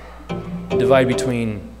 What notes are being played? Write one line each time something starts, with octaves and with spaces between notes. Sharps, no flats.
A#2 F3 C4
F2 C3 G3 D4 F4
C3 G3 D4 F4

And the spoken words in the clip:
the divide between